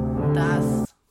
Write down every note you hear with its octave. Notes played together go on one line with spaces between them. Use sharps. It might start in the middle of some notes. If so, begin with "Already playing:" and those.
Already playing: D2 C3
D3